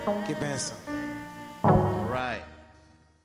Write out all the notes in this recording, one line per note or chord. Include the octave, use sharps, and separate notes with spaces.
G#3
G#2 D3 E3 F#3